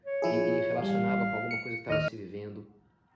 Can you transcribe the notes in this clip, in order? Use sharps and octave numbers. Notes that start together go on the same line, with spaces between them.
C#5
F3 E4 G#4
A1 G3 F5
C#7
D#2 D#4 D#5 F6